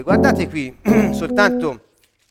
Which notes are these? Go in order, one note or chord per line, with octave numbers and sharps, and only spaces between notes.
F2 C#3 G#3 A3 C#4 F#4
C#2 C#3 G#3 A3 B3
B3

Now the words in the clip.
Guardate qui, soltanto